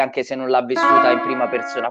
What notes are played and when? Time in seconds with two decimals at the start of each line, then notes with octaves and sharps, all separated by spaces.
0.76 E4
0.82 C#4
0.89 E4
0.96 F5